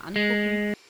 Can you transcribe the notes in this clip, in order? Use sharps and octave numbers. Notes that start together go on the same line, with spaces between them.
G#3